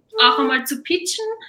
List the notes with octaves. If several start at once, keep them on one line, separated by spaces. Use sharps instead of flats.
A4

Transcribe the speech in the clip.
auch einmal zu pitchen.